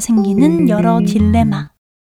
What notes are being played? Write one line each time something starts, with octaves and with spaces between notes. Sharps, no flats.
G4
F3
F3
F3
G#3
F2
D3